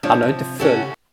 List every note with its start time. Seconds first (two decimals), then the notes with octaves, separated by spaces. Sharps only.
0.03 F3 D4 F4 C#5
0.23 C3
0.60 C#3 A3 C#4 F#4 G4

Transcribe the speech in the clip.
han har ju inte följt